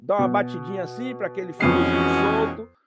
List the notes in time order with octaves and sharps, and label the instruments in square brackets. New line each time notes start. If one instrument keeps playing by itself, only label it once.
[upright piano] B2
[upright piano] F2 B3 C7 [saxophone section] B2 G#3 C#4 [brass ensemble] E3 F#4